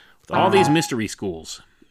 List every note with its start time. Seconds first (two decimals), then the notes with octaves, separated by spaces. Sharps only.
0.33 A2 F3
0.56 G#5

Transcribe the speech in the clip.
with all these mystery schools,